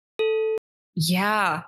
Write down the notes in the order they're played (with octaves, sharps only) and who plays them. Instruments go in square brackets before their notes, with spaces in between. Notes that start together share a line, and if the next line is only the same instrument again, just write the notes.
[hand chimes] A4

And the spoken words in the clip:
Yeah.